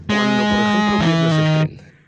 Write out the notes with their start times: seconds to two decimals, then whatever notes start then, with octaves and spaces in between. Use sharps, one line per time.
0.10 G#3
1.01 E3
1.31 D#3